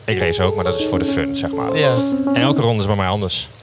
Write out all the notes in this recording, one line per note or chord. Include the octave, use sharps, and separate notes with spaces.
F#4
G#4
A4
C#5
D#4
C#4
C#4
A4
C5
C5
C#4
C4
C#4
D#4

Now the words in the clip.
ik race ook, maar dat is voor de fun, zeg maar. Ja. En elke ronde is bij mij anders.